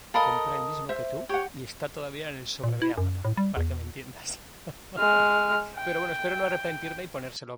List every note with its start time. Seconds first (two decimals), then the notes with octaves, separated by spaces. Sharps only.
0.14 A4 A#4 D#5 F5 B5
0.89 C5 E5
1.29 G4 C#5 F#5
2.64 A#2
2.82 E4
2.98 F#2
3.25 A2
3.37 G3
3.57 E2
4.99 G#3 F6
5.76 G5